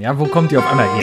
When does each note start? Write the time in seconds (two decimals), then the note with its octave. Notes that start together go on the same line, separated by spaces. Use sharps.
0.25 G4
0.57 G3 F4 A#4 F#5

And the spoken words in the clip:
Ja, wo kommt die auf einmal her?